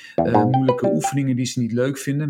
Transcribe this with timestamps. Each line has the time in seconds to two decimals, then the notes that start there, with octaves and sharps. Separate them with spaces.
0.18 E2
0.34 G#2
0.54 G5
0.69 B4
0.84 G3
1.04 G5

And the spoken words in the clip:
uh, moeilijke oefeningen die ze niet leuk vinden.